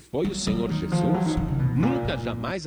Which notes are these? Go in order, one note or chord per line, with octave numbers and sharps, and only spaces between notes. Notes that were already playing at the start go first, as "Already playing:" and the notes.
F#3
F#3
D#3
F3
F#3
D#3
D#3
C#3
B2
G#2
A#2
A#2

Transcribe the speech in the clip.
foi o Senhor Jesus. Nunca jamais